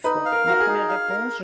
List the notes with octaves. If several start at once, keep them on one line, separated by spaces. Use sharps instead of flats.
D#4 B4
F5
A#4
F#4 A#4
G#4
D#4
F5
A#4